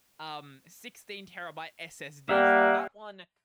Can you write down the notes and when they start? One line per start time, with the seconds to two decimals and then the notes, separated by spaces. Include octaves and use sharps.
2.29 G3 A#3 E5 F#5